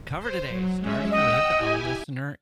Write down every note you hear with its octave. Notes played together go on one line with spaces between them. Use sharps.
C5
F#3
G#3 C#4 E5
D#5 F#5 G5 E6
E4 G4 G#5